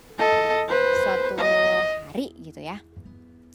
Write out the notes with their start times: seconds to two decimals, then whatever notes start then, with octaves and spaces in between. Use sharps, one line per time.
0.19 A4 D#5
0.69 B4 C5
1.38 D#5